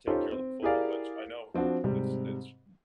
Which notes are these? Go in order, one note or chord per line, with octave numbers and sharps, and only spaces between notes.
C#4 D#4 F4 G4 A4 C5
C4
E4 G4 G#4 A#4 D5 F5
F3 C4 D4 F#4
G#2 C3 G3 C4